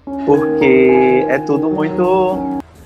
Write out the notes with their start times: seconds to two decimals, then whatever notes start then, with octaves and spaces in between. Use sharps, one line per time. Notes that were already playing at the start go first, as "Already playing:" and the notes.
0.07 C#4
0.27 D#3
0.34 G#6
0.48 A#3
0.61 A#5
0.68 D#3
0.89 F4 G#5
1.09 D#3
1.30 D#3
1.50 D#3
1.71 F#3
1.91 F#3
2.12 F#3
2.33 C#4